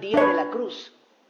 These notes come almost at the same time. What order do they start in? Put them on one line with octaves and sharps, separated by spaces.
D4 C#5 B4